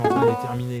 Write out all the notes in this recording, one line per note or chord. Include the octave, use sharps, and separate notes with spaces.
G#4
F#4
C#4
A#4
B3